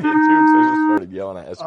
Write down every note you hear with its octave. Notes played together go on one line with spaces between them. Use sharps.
D#4
D#4